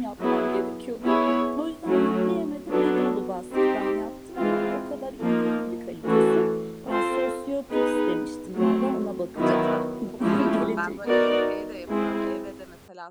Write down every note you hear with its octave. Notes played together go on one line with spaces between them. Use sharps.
F#3 B3 E4 G#4
B3 E4 G#4 C#5
F#3 A3 C#4
F#3 B3 D4 F#4 A4
C4 D#4 G4
E3 G#3 C4 F4
F3 A#3 D#4
E3 A3 C#4 F#4 A4
C4 F4 A4 C5
B3 D#4 G#4 B4
F#3 A3 C4
D#3 F#3 B3 E4
F3 G#3 C#4 E4 G4
B3 D#4 F#4 A#4 D5
G#3 C4 E4 G#4